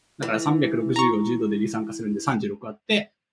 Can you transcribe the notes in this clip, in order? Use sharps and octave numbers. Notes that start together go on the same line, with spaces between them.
E3
A#5 C#6